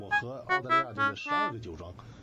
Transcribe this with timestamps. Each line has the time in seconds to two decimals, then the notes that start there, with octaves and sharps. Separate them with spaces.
0.12 G#5
0.50 F#4
0.70 E4
0.99 C#4
1.29 D4